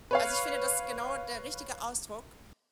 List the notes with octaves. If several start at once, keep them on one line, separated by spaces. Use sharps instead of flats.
B4 C#5 F5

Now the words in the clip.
Also ich finde das genau der richtige Ausdruck.